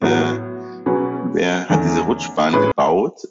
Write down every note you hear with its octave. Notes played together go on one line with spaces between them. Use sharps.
A2 F#3 B3 F#4
B2 F#3 C#4 G#4 B4
E2 D#3 A3 C#4
A2 G#3 C#4 E4 B4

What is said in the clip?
Äh, wer hat diese Rutschbahn gebaut?